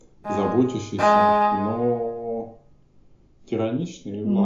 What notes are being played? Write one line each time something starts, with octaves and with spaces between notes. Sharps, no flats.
G#3
G#3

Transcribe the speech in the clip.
заботящийся, но тираничный или властный.